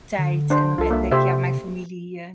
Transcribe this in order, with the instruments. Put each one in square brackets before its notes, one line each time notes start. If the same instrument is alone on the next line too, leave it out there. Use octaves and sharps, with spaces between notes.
[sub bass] D3
[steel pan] D4 C5
[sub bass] C2 [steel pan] F4 A4
[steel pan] A#3 D4 E5
[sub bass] C3 [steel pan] G4 C5 E5